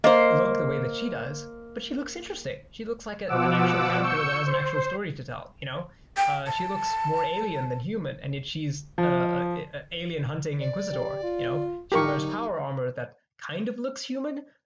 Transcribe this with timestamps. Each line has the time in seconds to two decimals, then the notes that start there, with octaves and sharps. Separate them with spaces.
0.04 A#3 C5 D#5
3.28 B2 F3 F#5 D6 E6
4.02 C#6 E6 G6 C#7
4.46 C5
6.17 G5
6.47 A5
8.98 F3
10.60 D5
10.92 G4
11.23 F4
11.92 A2 D#4 G4 A#4 C#6
12.14 F#3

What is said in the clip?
look the way that she does, but she looks interesting. She looks like a, an actual character that has an actual story to tell. You know, uh, she looks more alien than human, and yet she's a, a, a, alien hunting inquisitor. You know, she wears power armor that kind of looks human,